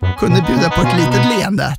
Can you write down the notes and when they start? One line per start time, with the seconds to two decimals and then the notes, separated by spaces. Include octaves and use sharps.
0.02 F#2 B3
0.16 C#4
0.29 B2 C#4
0.43 B3 D#4
0.56 C#3 C#4
0.70 B3 D#4
0.83 B2 C#4 F4
0.97 B3 D#4
1.10 B3 D#4